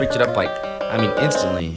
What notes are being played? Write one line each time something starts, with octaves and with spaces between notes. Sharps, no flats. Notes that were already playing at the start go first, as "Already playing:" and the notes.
Already playing: C#5 D#5
D4
F4
G4
G3
G3 C5 D5
B4 C#5
G4
A4 B4
G#3 C5 D5
C4 C#5 D#5